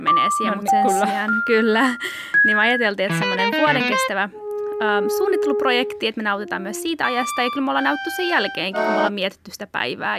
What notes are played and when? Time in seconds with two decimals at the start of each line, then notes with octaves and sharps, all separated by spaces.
0.07 D6
0.68 G5
1.28 F6
2.34 G#6
3.10 E3
3.22 B4
3.39 A#4
3.53 D#4
3.67 D3
3.80 B3
3.92 C5
4.35 G#4
6.38 F4
7.04 D6
7.75 G5
8.74 F#3 A3 D#4 F#5